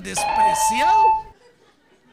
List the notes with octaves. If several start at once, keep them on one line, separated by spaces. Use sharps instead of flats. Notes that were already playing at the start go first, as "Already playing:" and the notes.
G#5
A5
D#5
A5